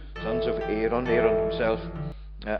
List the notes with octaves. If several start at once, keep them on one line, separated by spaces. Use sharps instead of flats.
F2 E3 A4
G4
F2 E3 A4
D3